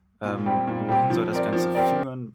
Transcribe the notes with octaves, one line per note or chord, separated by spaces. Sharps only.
A#2
G3 C4 G4
A#2
G3 C4 G4
F3
C4 G4 A#4 D5
F3
C4 G4 A#4 D5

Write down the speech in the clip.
ähm, wohin soll das Ganze führen?